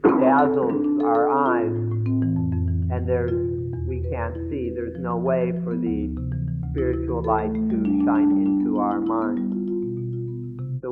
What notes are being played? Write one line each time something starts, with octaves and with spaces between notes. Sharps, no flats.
C4
C4
A4
A4
D4
D4
A4
A4
C4
F4
A2
A2
A2
C4
E3
F2
F2
E3
E3
E3
B2
F4
B2
B2
E2
E2
B4
B4
E4
C4
B4
B4
F3
F3
F3
F3
F3
B3
D2
D2
C3
E3
E3
D2
E4
E4
E3
A4
A3
A3
G3
D4
D4
D4
G3
D4
B3
E4
E4
E4
B3
G3
F4
F4
B2
B2
F4
B3
C3
C3